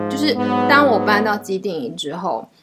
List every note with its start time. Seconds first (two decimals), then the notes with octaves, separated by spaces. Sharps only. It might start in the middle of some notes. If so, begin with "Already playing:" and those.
Already playing: G#2 F3
0.35 G#2 F#3 B3
0.88 B3